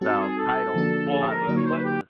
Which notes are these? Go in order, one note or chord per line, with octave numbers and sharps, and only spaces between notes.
G3 C4 D#4 F#4 A4
G#4
A4
D3 F3 A#3 D4 F#4
A4
A#4
D3 F#3 A#3 D#4 F#4
C#5
C5
B4
G4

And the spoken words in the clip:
Styles' title. And Well, probably let- maybe let-